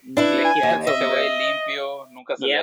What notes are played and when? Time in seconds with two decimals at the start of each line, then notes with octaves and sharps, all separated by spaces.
0.17 D4 E4 B4
0.45 G#5
0.63 D#2
0.87 D#5 E5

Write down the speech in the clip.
Sí, me ya el ese güey limpio, nunca se Yeah.